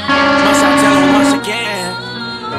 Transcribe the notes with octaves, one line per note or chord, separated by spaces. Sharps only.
C#4 D4